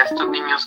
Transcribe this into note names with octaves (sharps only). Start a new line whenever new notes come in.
D#5
D#4
E4
F#4
D4